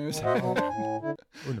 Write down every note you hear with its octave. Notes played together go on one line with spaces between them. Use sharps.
D#3
F#4 C5 D#5 E5 F#5
B2 F#3
D4 C5
A2 G#5
D3 E4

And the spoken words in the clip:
jag ju säga. Okej. Undrar